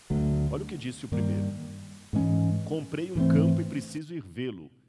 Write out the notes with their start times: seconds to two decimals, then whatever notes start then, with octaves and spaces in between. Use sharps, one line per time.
0.10 D2 D3 F#3 A3
1.12 G2 D#3 G3 A#3
2.13 G#2 E3 G#3 C#4
3.15 G#2 E3 A3 C4